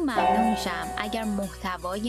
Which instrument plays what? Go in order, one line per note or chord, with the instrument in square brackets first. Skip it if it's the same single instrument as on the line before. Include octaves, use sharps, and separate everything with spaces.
[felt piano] G3 F#4 C5 F#5 A5 E7